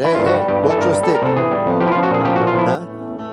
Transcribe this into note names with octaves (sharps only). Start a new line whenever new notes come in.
E3 E4
F4
G2
F#4
G3
G2 G4
E3
A4
G2 A#4
G3
A4
G3
A#4
C3 A4
E3 G#4
G3
F2
F3 G4
E4
F4
F3
F#4
A#2 G#4
F3 G4
F#4
A#2
F4
F3 E4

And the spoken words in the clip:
Hey, hey, watch your step. Huh?